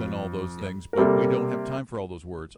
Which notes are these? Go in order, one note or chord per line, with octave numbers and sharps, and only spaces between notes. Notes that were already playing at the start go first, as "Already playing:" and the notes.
Already playing: F2
A#4
C3 G3 A#3 A4